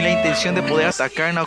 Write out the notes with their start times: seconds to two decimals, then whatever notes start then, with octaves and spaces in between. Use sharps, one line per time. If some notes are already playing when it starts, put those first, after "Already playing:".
Already playing: E2 E3 A3 C#5 E5
0.47 F2 C#3 F3 A3 A#4 D5